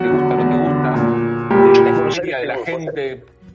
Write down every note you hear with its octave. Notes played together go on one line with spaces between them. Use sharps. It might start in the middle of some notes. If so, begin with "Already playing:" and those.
Already playing: E2 F#3 F#4
D3
E2
D3
A#2
A#2 G3 G4